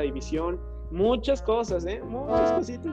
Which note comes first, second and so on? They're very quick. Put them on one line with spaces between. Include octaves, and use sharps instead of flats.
A3 B3 E4